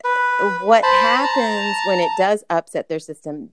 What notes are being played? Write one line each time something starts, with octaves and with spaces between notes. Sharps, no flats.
B4
C5 A5 B5
A5 A#5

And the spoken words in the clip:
uh, what happens when it does upset their system?